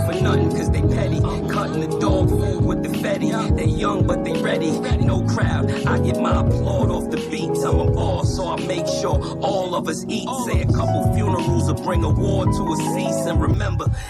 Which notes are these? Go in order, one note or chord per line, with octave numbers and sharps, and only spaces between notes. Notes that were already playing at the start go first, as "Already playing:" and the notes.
Already playing: E1 E5
F#4
E2 D#3 G#3 D#4
G#4
E1 G#4
E2 D#3 G#3 D#4
E1
E2 D#3 G#3 D#4
E1 A#4
G#4
E2 D#3 G#3 D#4
F#4
A#1 G#4
G#2 D#3 F#3 C#4
A#1
G#2 D#3 F#3 C#4
A#1 A#4
G#2 D#3 F#3 C#4
A#1 C#5
B4
G#2 D#3 F#3 C#4
A#4
A#1 G#4
A#2 G#3 C#4
A#1
A#2 G#3 C#4
A#1 B4
D#5
A#2 G#3 C#4
C#5
A#1 B4
A#2 G#3 C#4
E2 A#4
A#4
C#3 E3
G#4
C#5
E2 B4
C#3 E3
E2
C#3
E3
D#5
E2 C#5
C#3 E3
B1
A#2 F#3
B1
A#2 F#3
B1
E5
F#5
A#2 F#3
B1 A#5
A#2 F#3
G#2 B5
D#3 F#3 B3
G#2 B5
A#5
D#3 F#3 B3
G#5
G#2 E5
D#3 F#3 B3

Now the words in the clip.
for nothing, cause they petty. Cutting the dog food with the fetty. They young, but they ready. No crowd, I get my applaud off the beats. I'm a boss, so I make sure all of us eat. Say a couple funerals will bring a war to a cease. And remember,